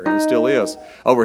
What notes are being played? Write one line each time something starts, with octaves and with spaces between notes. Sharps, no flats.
D#4